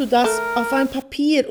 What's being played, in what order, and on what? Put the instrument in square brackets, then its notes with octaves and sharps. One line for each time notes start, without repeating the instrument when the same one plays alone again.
[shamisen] A3 [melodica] A#4